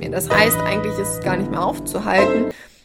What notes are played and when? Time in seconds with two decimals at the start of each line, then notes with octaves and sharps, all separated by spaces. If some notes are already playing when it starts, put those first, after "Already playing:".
Already playing: E1 D#2 D#3 G3
0.30 A1 G2 F#3 B4 D#5
1.24 G1 G2 E3 B3
2.18 G2 F#3 C4 D#4 A4 C5 E5